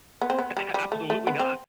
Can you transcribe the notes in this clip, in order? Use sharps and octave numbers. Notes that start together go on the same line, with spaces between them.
B3
C4
B3
G3
G3
A3
A3
B3
C4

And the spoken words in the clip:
Absolutely not.